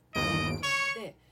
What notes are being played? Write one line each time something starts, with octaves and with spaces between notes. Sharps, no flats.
G1 D#2 D#5 D7
C#5 C#6